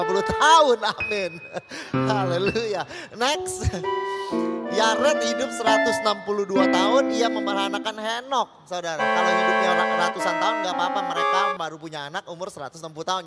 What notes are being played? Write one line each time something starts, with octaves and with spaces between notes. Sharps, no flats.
A4
D#7
C3
E7
F#4
G4 B5
F3 A#3 E4 F#4
B3 D5
F5
C#4 E5 A5 A#5 C7
C4 E4
A3 C5 C#5 G5 B5
D#4 E5
C4 C#4
G#4 C#5 D6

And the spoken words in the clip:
tahun. Amin. Haleluya. Next. Yaret hidup 162 tahun, ia memperanakan Henok, saudara. Kalau hidupnya ratusan tahun gak apa-apa, mereka baru punya anak umur 160 tahun.